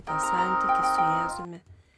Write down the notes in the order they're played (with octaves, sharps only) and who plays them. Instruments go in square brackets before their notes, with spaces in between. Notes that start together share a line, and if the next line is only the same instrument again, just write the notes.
[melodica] C4 D#4 A#4 D#5 [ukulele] G5
[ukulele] A#5
A#5
G5
G5
G5
[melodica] F4